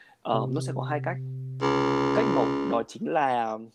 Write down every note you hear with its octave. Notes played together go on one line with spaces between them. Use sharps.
C3
C#2